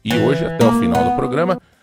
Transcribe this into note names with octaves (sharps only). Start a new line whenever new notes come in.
E3
A#3
B3